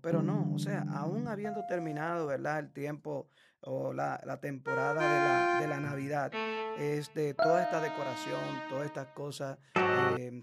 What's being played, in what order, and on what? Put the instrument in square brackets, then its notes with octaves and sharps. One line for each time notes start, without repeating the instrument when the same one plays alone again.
[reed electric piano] D3 E3 G3 D4
F5
[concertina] A#4
F4 G5
[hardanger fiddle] A3
[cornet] D#4 [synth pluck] E5 F5
[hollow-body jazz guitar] G#2 F#3 [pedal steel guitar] F#4 G4 A4 [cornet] D#5